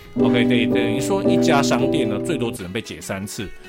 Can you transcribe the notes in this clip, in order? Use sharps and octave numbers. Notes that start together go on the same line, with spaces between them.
B2 B3 D4 G4
B2 B3 D4 G4
B2 B3 E4 G4 D5
B2 B3 E4 G4 D5